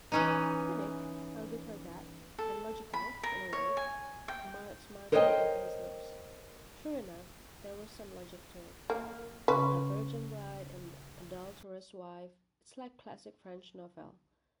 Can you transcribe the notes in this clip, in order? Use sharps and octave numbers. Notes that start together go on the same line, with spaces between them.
E3 C#4 D#4
A4
B5
A#4
C#5
G#5
G5
A#4 C5 C#5 D#5 E5 G5
A#3
C#3 C#4 B4 C6